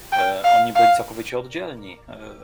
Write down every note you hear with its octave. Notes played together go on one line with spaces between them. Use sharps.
G5
F5
F5